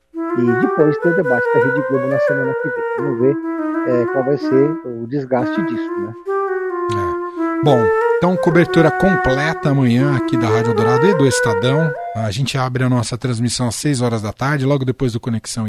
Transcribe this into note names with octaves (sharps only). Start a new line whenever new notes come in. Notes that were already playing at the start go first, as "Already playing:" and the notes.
E4
F4
F#4
G4
A4
B4
B4
A#4
B4
C5
C#5
D5
B4
A#4
B4
A#4
F4
E4
E4
D#4
E4
F4
F#4
D#4
E4
D#4
E4
E4
F4
G4
F#4
F4
E4
A4
A#4
C5
F#4
F#4
F4
E4
E4
A4
A#4
G#4
A4
A#4
C5
C5
B4
A#4
A#4
B4
F5